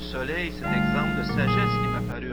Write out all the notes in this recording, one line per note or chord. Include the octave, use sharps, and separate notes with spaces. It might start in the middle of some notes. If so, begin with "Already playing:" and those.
D3 G3 A3 F4
A#2 F#3 A#3
G#4